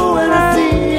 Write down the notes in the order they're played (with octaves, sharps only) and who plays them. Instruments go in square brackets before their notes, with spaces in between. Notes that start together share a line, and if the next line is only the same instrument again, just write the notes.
[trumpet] F4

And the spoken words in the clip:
when I see